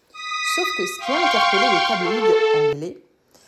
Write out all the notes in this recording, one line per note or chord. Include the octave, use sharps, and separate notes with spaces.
D#6 B6
F5 G5 C6 C#6
A4